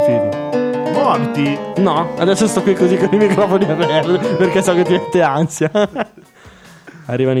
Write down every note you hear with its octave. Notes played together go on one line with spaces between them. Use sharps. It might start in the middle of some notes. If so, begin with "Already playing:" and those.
Already playing: D4
F2
D3
D3 B3
D3
D#4
G#3 D4
B3
G#3 A#3
D3
G#3
D2
G#3 B3
D2
D3
D3
A#3
D3 B3
G#3 B3
D3
G#3
D#4
G#3
D2 F4
D2 A#4
D3 G#4
D2 B4
D2 A#4
D2 G#4
G#2 A#4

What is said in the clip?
fidi? Muoviti! No, adesso sto qui così con i microfoni aperti perché so che ti mette ansia. Arrivano